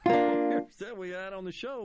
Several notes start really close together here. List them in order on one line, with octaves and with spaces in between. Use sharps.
F4 A#3 D4